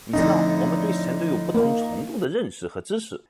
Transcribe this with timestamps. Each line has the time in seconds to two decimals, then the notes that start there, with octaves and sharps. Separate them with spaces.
0.13 F2 A2 D3 D#4
1.54 A#3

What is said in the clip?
你知道，我们对神都有不同程度的认识和知识。